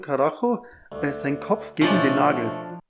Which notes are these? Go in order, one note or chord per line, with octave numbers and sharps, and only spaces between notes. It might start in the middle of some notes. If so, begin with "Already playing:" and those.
D2
B2 F3 A3 C#4 D4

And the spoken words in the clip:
Karacho äh, seinen Kopf gegen den Nagel.